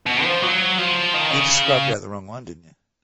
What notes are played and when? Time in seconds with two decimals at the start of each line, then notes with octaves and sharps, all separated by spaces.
0.07 B2
0.24 F3
0.42 F#3
0.78 F3
1.14 D#3
1.31 C#3